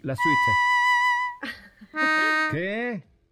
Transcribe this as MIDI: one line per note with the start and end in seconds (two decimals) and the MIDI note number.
0.20 1.35 83
1.96 2.52 63